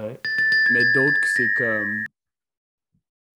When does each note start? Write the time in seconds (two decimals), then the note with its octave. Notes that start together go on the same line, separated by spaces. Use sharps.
0.25 A6
0.38 A6
0.52 A6
0.66 G#6
0.80 A6
1.08 A6
1.36 A#6